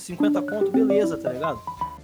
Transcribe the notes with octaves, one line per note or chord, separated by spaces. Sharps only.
D4
C#5
F#6
G4
C4
D5
E4
D#5
C6
B5
B5